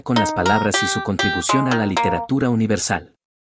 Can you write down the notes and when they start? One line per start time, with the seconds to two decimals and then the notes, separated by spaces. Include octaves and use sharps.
0.16 D#4
0.46 A#4
0.74 G4
1.19 G4
1.49 G#3
1.71 D#3
1.97 A#3